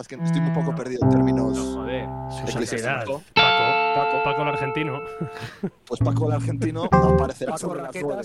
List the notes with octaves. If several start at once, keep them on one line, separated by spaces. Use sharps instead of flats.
E3
C2 C3
A4 F5
A1 A#2 C#4
D#2 C#3 F3 F#3 G4 C5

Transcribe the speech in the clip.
Es que estoy muy poco No. perdido en términos. No, joder. Su santidad. Paco. Paco. Paco el argentino. Pues Paco el argentino aparecerá Paco sobre nueve.